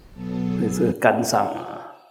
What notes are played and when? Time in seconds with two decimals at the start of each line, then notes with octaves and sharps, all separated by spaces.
0.13 B2 F#3 B3 A4
0.44 G#4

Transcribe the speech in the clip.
会这个肝脏啊、